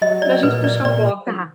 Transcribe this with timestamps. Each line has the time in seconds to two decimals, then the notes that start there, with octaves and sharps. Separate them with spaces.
0.01 F#3 D#5
0.22 D5
0.43 A#2 B4
0.64 D5
0.85 A#2 D5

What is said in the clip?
da gente puxar um bloco, tá.